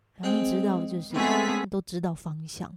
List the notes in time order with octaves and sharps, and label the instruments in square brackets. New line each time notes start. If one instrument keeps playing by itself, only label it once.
[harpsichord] G#3 C4 G5
[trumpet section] G#3 A3 [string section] B3 G#4 B6 [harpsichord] C4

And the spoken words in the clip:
他们知道，就是他们都知道方向，